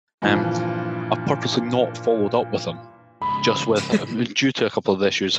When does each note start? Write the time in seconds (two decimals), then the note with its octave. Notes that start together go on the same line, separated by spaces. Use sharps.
0.22 G2 A#2 E3 F3
3.22 G#2 C#3 B5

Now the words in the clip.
Um, I've purposely not followed up with them, just with um, due to a couple of issues.